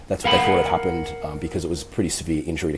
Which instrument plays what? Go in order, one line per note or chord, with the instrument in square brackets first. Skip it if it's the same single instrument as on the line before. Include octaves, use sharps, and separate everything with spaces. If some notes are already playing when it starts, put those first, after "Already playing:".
[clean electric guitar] A#4 F5 F#5 B5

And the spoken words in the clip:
That's what they thought had happened um, because it was a pretty severe injury to